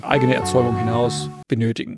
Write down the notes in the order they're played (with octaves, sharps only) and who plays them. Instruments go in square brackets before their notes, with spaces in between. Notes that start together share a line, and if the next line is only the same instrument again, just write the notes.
[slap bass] C3 G3 D4 [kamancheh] A4
[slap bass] F#2 F#3 B3 D4 [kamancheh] F#4
[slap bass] G2 E3 B3 D4
G2 D3 A3